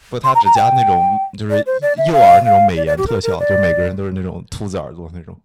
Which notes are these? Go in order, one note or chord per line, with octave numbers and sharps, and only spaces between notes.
C6
A#5
A#5
G5
D5
C5
D5
E5
F5
F5
D5
D5
G4
A#4
A#4
D5